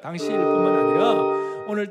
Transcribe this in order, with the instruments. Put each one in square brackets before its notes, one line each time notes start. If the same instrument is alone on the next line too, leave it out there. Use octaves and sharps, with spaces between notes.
[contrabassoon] D3 [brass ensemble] G4 A#4 D#5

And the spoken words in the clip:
당시의 일뿐만 아니라 오늘